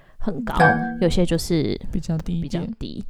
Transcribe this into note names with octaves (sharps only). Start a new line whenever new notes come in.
E3 A#3 F#5 G6 G#6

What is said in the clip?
很高，有些就是比较低，比较低。